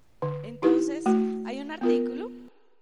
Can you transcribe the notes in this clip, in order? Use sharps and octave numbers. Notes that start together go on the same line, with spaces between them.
D3
D#4 E4 G4 B4
A3 F#4
B3 F4 A#4